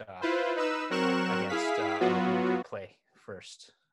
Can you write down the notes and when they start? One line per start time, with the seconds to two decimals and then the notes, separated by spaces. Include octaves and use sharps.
0.22 E4 F4 B4 C5
0.56 D#4 B4 E6
0.90 F#3 C4 A#4 C#6 F#6 E7
1.49 E4 G#4 F5 B6
2.00 F#3 B3 F4 F#4